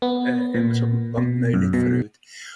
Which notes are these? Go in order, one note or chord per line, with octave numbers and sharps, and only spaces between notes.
B3
A#2
B2
F#2
B2